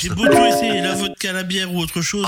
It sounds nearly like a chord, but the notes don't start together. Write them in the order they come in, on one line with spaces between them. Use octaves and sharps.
C#4 D5 G#4 F4 F5